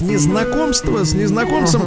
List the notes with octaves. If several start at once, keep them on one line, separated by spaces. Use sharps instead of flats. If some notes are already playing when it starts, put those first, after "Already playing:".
D3
B3
D#3
F#4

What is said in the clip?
незнакомства, с незнакомцем